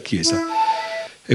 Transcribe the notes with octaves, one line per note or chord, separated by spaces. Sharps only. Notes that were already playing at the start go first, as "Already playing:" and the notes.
E4
A5
E5